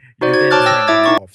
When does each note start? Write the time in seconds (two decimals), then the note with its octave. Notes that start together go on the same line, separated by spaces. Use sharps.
0.21 D#4 F#4 C5 D5
0.34 G#6
0.50 C#5 A5 D6 F6 F#6 A6
0.66 G5 E6 A#6
0.87 E4 E5 D6 G#6 A6
1.04 D#4 C#6 A6